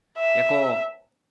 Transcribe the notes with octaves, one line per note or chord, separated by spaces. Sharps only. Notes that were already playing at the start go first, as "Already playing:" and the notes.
E5